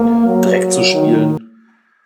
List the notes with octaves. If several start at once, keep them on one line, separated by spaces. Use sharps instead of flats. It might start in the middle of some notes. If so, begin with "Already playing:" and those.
Already playing: A#3
F#3
D#3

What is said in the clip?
direkt zu spielen.